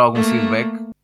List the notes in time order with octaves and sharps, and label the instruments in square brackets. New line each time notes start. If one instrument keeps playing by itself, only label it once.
[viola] A3 A#3